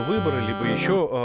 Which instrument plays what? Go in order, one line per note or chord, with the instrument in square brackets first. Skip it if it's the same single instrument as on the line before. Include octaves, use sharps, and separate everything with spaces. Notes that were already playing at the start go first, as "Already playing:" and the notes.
Already playing: [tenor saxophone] G3
[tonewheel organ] G2
D3 F3 C4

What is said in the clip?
выборы, либо еще